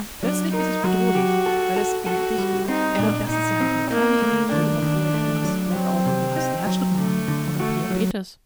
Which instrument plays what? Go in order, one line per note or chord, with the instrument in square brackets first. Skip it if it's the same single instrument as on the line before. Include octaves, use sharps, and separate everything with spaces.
[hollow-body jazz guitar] F#3 [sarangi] D4
[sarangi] D#4 [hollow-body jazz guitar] A#4
[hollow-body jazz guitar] F#3 [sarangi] F#4
[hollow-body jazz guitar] G4
A4
A4
[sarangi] F#4 [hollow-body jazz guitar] A4
[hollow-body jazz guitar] G3
[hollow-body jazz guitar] C4 [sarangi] D#4
[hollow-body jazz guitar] A#2 [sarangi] D4
[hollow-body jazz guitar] A#2 [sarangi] D#4
[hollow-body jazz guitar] C4
[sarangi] A#3 [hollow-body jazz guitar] D#4
[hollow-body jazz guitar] A3
[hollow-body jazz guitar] D#3 [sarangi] D4
[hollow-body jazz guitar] D#3
A3
F#3
[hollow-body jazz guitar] F#3 [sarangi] C4
[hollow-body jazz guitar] C3
D#4
F#3
[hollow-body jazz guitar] D3 [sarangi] A3
[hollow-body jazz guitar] D3
[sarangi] A3 [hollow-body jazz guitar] F#4
[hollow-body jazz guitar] F#3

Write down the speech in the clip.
so, plötzlich ist es bedrohlich, weil es um dich geht. Ja. Und das ist ja noch eine Kleinigkeit. Stell dir mal vor, du hast Blackout und du hast einen Herzschrittmacher Oder Diabetes.